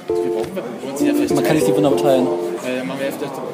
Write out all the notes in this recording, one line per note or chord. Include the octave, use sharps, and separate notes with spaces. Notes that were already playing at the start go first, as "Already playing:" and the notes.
F4 A4
D4 F4
F4 A4
G4 B4
F4 A4